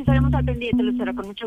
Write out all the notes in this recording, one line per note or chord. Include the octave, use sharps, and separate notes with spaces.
C#2 C#3 B3
B3